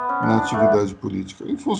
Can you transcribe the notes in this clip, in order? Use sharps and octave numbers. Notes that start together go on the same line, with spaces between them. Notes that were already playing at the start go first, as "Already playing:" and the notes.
Already playing: B3
C#4
D4
D4
A3